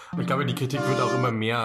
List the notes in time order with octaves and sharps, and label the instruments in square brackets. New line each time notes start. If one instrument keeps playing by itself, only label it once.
[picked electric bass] F3 D4
[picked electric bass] C#3 G3 [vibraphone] D4 D#4 G4 [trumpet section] F4 D5